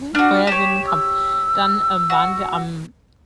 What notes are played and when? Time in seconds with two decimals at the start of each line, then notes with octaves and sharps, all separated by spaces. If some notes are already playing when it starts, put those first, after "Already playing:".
0.15 D4 F#4 F6
0.47 G4 C#5 E7
0.87 E6
2.10 F#4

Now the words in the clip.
vorhersehenden Kampf. Dann ähm, waren wir am